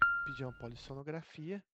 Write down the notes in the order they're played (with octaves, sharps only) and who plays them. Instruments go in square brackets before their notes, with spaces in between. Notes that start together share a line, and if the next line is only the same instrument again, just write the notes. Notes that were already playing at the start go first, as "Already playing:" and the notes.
[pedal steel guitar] F6